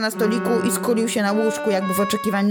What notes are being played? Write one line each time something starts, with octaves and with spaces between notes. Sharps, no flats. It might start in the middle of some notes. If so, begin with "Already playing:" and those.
F#3 G3
D4
C#5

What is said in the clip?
na stoliku i skulił się na łóżku, jakby w oczekiwaniu